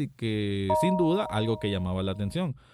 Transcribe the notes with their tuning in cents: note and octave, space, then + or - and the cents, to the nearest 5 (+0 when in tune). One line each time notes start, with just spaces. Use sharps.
D#5 +0 A#5 +20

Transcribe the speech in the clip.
y que sin duda algo que llamaba la atención.